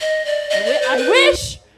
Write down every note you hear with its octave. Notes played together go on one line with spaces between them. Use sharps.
D#5
D5
D#5
D5
C5
B4
F4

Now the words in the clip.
I, wi- I wish,